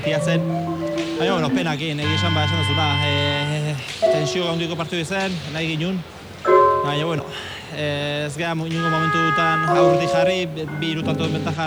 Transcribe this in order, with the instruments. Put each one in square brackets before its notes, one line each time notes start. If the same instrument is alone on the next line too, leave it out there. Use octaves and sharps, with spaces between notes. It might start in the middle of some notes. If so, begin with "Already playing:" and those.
[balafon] D5
E3
E4
F5
E4
D5
E4
A#4
B3
C4
[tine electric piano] G2 G#6 [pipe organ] D4 C6
[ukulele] F#4 E5
[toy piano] F#4 G#4 C#5 D#5 E6
[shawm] G#4
[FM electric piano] F4 C#5
[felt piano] G3 D#4 F#6 C7
G2 D3 G#3 A3 C4